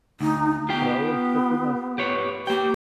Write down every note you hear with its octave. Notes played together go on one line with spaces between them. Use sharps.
D2 D#4
B3 F4 G4 G5
G4 B4 C#5
A#3 G4 G5